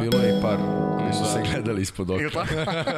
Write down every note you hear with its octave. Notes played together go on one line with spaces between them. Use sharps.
G#1 E3 G3 B3 B4